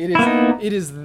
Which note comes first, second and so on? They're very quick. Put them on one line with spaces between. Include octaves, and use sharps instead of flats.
E4 A#3 B3 D#4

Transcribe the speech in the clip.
It is it is